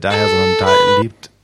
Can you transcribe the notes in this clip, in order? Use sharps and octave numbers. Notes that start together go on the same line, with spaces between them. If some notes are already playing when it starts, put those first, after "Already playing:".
A4
B4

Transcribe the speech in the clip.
daher, sondern da lebt